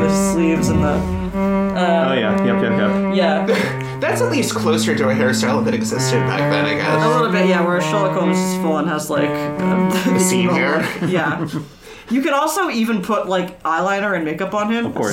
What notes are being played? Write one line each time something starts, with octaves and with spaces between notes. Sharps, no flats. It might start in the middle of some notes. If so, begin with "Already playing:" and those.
Already playing: G3
F#3
G3
F#3
G3
G3
C3
A#2
A2
A2
C3
D3
D#3
F#3
D#3
F#3
D3
F#3
F#3